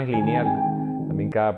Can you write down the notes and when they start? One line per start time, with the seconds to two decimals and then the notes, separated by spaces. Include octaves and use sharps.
0.13 D#3 G#5
0.24 G#5
0.34 G#3 C4 G#5
0.45 G5
0.56 D#3 G5
0.78 G#3 C4
0.99 D#3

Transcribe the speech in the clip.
es lineal. También cada